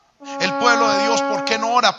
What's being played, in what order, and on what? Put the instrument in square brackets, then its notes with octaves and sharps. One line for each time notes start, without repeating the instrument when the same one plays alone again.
[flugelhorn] C#4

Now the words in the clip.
El pueblo de Dios, ¿por qué no ora?